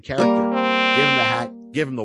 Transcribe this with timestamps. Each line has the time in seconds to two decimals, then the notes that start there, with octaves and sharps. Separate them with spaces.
0.18 G3 A#3 A#4
0.53 C4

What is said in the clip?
character. Give him the hat, give him the